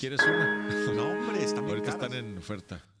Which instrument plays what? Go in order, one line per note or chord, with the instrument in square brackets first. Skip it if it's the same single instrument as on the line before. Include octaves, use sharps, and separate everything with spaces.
[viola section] G#3 D#4 [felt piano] G#6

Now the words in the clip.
¿Quieres una? No, hombre, están bien Ahorita caras. están en oferta.